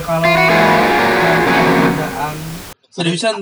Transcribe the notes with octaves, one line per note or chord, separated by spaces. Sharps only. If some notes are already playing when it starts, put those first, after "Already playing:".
F4
F#4
G#2 F#3 A#3 F4 G#4
A#2 F#3 A#3
F2 C#3 F#3 A#3 G#4
F#4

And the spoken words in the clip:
kalau nanti ada kerjaan Seriusan